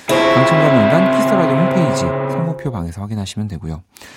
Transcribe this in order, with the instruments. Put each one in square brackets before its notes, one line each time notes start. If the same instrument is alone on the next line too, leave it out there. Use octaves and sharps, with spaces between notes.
[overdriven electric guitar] C#3 C4 [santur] F3 G#4 C#6 [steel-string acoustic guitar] E4